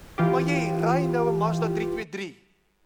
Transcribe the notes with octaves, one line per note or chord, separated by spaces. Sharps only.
E3 F4 G4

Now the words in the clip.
Maar jy ry nou 'n Mazda 323.